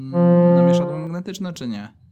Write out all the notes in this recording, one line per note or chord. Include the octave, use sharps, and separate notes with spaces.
F3